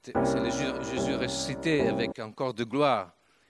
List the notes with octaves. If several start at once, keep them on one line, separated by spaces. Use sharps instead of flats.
C2 C3 G3 A#3 C#4
C2 C3 G3 A#3 C#4
C2 C3 G3 A#3 C#4